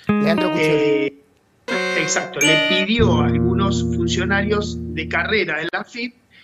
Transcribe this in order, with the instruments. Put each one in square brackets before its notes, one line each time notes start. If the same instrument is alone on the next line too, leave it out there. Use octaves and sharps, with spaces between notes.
[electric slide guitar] G#3
D#4
[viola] F#3 C5
[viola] D4 D#5 [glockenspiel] D7 F7 F#7
[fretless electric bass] E2 A#2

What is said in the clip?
Leandro Cuccioli. Eh, exacto, le pidió a algunos funcionarios de carrera de la FIP